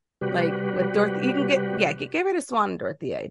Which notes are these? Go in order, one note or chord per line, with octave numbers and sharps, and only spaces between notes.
C3 G3 F#4 G4 B4